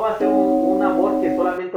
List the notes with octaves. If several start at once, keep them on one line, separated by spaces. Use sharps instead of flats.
C4 D#4 C#5 F#5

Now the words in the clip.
va a ser un, un amor que solamente